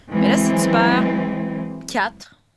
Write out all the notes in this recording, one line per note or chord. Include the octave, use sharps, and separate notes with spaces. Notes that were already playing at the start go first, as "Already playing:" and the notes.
E3 F#3 G#3 C4